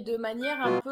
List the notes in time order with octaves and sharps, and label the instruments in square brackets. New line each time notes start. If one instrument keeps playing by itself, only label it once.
[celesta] F#6 G6 D7
[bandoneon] B2 F4 [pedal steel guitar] F#3 G3 B3 [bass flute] F#4 [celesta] B4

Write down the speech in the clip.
de manière un peu.